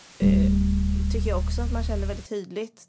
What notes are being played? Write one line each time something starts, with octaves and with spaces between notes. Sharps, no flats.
D1 G3